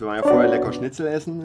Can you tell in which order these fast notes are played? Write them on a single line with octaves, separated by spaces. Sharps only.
C#5 D4 D5 F#4 B3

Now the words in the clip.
Wir waren ja vorher lecker Schnitzel essen.